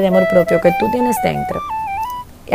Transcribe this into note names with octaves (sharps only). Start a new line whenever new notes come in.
E5
E5
G5
A5
A5
F#5
F#5
D6
A5
G5
A5
B5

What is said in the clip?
de amor propio que tú tienes dentro, y